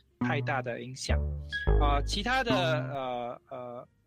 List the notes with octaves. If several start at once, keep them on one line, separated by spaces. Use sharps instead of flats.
B2
D2
G#6
G#1
C3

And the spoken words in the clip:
太大的影响。啊，其他的呃呃，